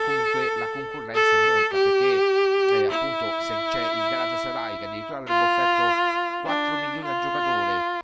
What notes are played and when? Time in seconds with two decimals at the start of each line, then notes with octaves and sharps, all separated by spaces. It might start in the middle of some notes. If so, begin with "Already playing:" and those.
Already playing: A4
1.15 A4
1.74 G4
2.92 E4
5.28 F4
6.46 D4
7.05 F4